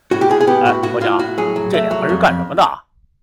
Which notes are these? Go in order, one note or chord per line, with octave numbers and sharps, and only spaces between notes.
A2 F#4
G4
A2 G#4
G#4
B3 G4
A2 F#4
A2 F#4
A2 F4
A2 F#4
F#3 G#4
F#3
A3
F#3
F2
F2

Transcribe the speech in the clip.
哎，婆娘，这两个人干什么的？